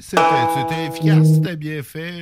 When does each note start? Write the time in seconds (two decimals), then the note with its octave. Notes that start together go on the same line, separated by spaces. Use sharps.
0.17 E3
1.02 D#3